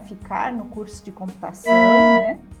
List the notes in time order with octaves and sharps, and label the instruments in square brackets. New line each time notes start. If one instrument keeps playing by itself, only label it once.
[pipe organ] A#3 B5 [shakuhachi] E5